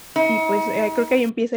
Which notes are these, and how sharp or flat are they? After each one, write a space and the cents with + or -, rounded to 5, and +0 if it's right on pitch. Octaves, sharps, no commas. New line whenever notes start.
D#4 +45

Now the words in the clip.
y pues eh, creo que ahí empieza